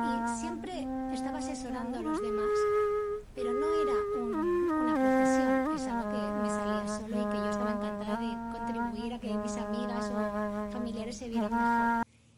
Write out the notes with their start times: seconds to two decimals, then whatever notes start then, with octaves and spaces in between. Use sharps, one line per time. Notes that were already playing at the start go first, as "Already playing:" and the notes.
Already playing: A#3
0.72 C4
1.67 C4
1.78 A#3
1.90 C4
1.98 F4
2.04 D#4
2.18 G#4
3.36 G#4
4.33 D#4
4.43 F4
4.69 D#4
4.96 C4
5.66 D#4
5.78 C4
5.90 A#3
6.02 G#3
7.08 G#3
8.06 G#3
8.15 A#3
9.21 G#3
11.33 A#3
11.41 G#3
11.50 A#3